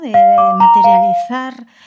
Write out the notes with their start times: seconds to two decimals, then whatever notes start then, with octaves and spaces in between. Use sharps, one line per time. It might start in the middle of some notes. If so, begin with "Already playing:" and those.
0.14 F5
0.38 D6
0.60 A#5
0.84 F5